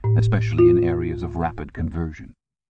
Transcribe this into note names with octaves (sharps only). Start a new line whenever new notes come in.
A2
F4